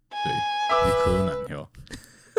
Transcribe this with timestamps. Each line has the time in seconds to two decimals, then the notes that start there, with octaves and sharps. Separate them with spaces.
0.13 G#5
0.69 B4 E5 D6 E6